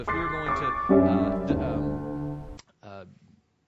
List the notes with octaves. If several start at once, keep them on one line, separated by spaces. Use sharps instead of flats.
C6 D6 F#6 A6 C7
C#6 D6 A6
F#2 G3 C#4 D4 G4 E5
D2